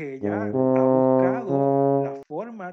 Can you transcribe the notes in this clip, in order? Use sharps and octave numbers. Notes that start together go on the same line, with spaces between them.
G#2
C3
C#3